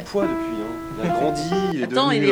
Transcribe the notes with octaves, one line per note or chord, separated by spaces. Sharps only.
E4
F4
G4